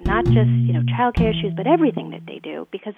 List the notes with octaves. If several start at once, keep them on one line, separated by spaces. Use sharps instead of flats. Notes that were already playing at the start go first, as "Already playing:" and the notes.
F4
B2 A#3
E3